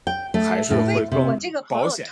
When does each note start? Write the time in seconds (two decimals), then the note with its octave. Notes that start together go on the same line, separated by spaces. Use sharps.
0.07 G5
0.34 A3
0.70 A2
1.12 C3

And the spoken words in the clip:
还是会更我这个朋保友险一点。